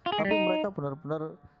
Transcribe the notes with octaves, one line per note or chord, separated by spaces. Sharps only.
F4
G#4
G#3
G3
D#4